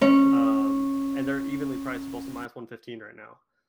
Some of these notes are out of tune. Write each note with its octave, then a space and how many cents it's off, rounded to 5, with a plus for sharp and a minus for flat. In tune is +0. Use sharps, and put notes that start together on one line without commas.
C#4 -15